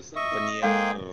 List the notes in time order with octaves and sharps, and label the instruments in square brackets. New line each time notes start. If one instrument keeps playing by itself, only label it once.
[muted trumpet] D#5 [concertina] E5 C#6
[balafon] G#3 A4 F5 [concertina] A#3 G5 C6 [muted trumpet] G#4